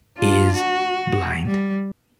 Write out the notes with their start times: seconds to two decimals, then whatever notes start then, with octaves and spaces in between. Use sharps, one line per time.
0.18 D4 F4
0.57 F#4
1.46 G3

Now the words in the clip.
is blind.